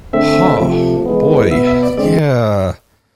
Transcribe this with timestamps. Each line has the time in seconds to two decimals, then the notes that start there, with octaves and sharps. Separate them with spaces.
0.13 D3 A3 C4 E5
0.60 C3 F3 A3
1.06 E3 G#3 B3
1.51 B2 B3 E5
1.67 E5
1.83 D5
1.97 D3 G#3 C4 D5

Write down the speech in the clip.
oh, boy, yeah,